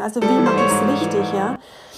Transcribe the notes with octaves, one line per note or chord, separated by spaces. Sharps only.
G3 A4
E3
C5
G#2 C#5
G#2
G3
E3
G#2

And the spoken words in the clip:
Also wie mache ich es richtig, ja?